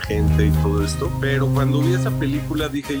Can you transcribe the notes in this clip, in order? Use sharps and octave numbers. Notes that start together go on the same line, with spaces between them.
D#2
C3